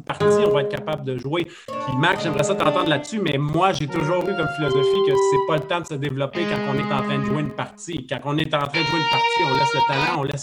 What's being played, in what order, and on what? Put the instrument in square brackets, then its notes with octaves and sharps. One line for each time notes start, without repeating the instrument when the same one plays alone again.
[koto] G#3
[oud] D4 C#5
D3 G#3
[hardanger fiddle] D4
[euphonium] F#3 [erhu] A#4
[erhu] F5
[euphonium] G4 [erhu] C6
[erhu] B5
[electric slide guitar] G#3
[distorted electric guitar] A#4
B3 B4